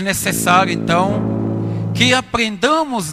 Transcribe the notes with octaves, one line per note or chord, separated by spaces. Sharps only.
A1
A2 E3 F#3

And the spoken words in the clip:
necessário então que aprendamos